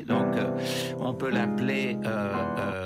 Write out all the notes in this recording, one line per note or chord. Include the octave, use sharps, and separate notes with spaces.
G2 C3 E3 B3 E4
G#3 D#4 F4
E2 C6 F#6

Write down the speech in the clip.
Donc, on peut l'appeler